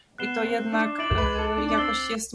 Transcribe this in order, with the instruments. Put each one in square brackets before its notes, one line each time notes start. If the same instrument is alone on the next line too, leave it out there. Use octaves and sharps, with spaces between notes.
[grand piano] B3 [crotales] F#6 C7 E7 G7
[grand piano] C4
D4
[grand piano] E4 [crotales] D6 A6 D7 F#7
[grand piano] B4
A4
D4
D4
[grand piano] C4 [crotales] E6 A6 C7 G7